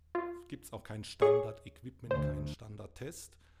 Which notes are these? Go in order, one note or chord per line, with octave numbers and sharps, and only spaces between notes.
F4
G#4 C#5 C#6
D2 C5